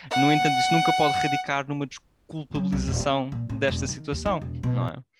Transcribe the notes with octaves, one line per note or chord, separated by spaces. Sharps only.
F#5
F#3
B1
D#1
C4
A#2
A2
E1
D#3
D#2
D#4
E1
B2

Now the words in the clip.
No entanto, isso nunca pode radicar numa desculpabilização desta situação, não é?